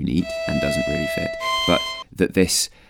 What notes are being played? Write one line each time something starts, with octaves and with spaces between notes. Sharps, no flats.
E5
C6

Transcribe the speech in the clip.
neat and doesn't really fit. But that this